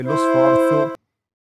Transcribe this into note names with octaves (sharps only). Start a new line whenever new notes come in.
E4 C5